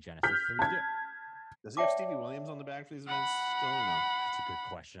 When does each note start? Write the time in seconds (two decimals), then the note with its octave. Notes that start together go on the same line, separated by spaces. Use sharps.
0.23 F6 G6 B6
0.59 A5 G#6
1.77 C#5 D5 E5 G5 A5 D6
3.07 F#5 B5